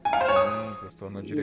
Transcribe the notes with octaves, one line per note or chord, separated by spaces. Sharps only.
G#5
F5
C5
C#5
D#6